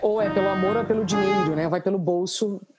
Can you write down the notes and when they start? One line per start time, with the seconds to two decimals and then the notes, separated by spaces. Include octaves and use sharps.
0.19 G1 G2 D3 F3 D#4
0.65 G1 G2 D3 F3
1.11 E2 C#3 F3 A3 D4 G#4